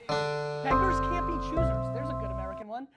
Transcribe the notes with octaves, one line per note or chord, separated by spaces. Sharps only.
D3 D4
F#1 C4 D#6
B1 E5